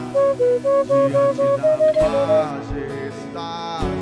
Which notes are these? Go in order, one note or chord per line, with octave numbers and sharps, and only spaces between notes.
C#5
B4
C#5
C#5
C#5
C#5
D#5
D#5
D#5
C#5
D#5